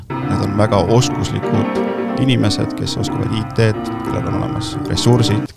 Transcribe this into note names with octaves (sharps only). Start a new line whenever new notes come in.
A2 C3
A#2 D3
A2 C3
A#2
A2
A#2
A2 C3
A2 C3
A#2 D3
F#3 A3
G3 A#3
A3 C4
A3 C4
G3 A#3
G3 A#3
G3 A#3
A3 C4
D4 F#4
C4 D#4
C3 D#3
A#2 D3
A2 C3
A#2
A2
A2
A2 C3
C3 D#3
D3 F#3
D#3 G3
F#3 A3
D#3 G3
D3 F#3
C3 D#3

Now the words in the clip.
need on väga oskuslikud inimesed, kes oskavad IT-d, kellel on olemas ressursid,